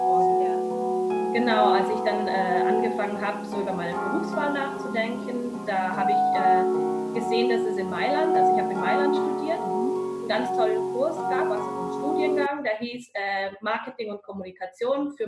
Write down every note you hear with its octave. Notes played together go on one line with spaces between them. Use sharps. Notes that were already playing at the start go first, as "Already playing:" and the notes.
Already playing: F#3 B3 D5 G#5
A#5
A2 A5
F#3 B3
A2 G#5
F#3 B3
A2
F#3 B3
C3 G#5
F3 G#3 C#4
C3 G5
F3 G#3 C#4
C3 F5
F3 G#3 C#4
C3
F3 G#3 C#4
D#3 F#5
F#3 A3 C#4
D#3
F#3 A3 C#4
D#3
F#3 A3 C#4
F#5
D#3 G5
F#3 A3 C#4
C#3 D5
F#3 A#3
C#3 C#5
F#3 A#3
C#3
F#3 A#3
C#3 C#5
F#3 A#3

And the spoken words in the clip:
Und ja. genau, als ich dann äh, angefangen habe, so über meine Berufswahl nachzudenken, da habe ich äh, gesehen, dass es in Mailand, also ich habe in Mailand studiert, mhm. einen ganz tollen Kurs gab, also einen Studiengang, der hieß äh, Marketing und Kommunikation für